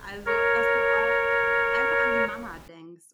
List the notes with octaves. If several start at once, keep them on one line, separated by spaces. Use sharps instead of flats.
A#4 C#5